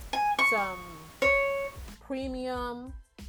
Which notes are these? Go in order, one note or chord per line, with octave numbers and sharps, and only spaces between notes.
G#5
C#6
C#5